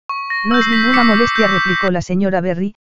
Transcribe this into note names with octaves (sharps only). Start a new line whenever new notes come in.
C#6
A#6
E6 G6
C7
B6
D6 B6 C#7
G6